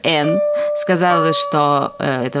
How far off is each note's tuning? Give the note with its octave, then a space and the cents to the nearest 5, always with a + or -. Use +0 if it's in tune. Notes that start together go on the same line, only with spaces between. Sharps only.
D5 +15
D5 -45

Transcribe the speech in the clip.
Н сказала, что э, это